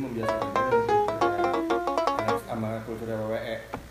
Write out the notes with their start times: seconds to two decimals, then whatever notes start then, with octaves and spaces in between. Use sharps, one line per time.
0.23 C#5
0.29 E4
0.42 C#4
0.56 C4 C5
0.71 A#4
0.89 G#4
1.08 E4
1.21 A#3 C#4 F4
1.38 F4
1.44 C4
1.53 A#3 C#4 E4
1.70 A#3 C#4 F4
1.87 C#4
1.97 E4
2.07 C#4
2.19 E4
2.28 A#3 C#4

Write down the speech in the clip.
membiasakan diri dengan kulturnya NXT sama kulturnya WWE